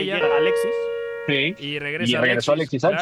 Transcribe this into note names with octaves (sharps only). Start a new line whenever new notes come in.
A#4 C#5